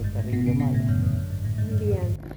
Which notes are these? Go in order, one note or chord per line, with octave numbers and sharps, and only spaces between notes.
G#2
A2
B2
C#3
B2
A2
F#2
E2
F#2
G#2
A2
G#2
F#2
E2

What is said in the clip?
terrible o malo. Bien,